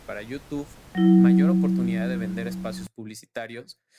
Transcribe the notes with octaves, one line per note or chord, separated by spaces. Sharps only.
F#3 E4